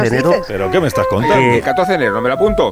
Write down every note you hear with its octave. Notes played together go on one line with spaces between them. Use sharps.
C5
F#4
C5
A#5
F#5
B4
E5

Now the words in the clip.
de enero. ¿Pero qué me estás contando? Eh, El 14 de enero, no me lo apunto.